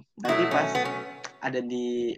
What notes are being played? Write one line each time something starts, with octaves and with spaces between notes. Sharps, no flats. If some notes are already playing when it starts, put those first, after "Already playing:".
F#4
B2 F#3 A3 E4
C#4
B3
C#4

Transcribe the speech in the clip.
Nanti pas ada di